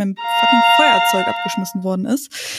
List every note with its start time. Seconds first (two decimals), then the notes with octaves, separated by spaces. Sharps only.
0.22 F5 A#5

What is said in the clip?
ein fucking Feuerzeug abgeschmissen worden ist.